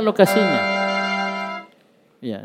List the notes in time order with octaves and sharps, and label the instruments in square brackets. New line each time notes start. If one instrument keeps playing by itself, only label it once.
[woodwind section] G3 [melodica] E4 [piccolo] F5 [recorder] G5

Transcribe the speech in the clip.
lokasinya. Ya,